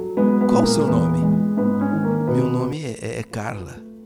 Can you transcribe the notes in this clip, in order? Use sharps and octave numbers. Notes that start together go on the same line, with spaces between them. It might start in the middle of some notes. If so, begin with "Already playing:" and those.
Already playing: F#3
G#3 B3
B3
A#2
A#3
E2 B3
G#3
G#2 B3
C#4
D#3
A#3
B2 B3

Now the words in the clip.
Qual o seu nome? Meu nome é, é Carla.